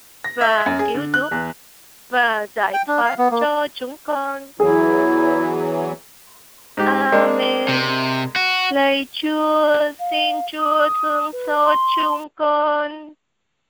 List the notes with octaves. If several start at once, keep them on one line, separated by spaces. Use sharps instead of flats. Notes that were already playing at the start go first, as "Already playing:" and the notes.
A#6
E5
F#2
G#4
D3
F#6
E2
G5
D4
F5
B3
A#3
E2 E3 F#3 E4 G#4
G#2 G4
G#3 A#3 D4
C3
F#4
F5
D#6
B4
C6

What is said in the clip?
và cứu giúp và giải thoát cho chúng con. Amen. Lạy Chúa, xin Chúa thương xót chúng con.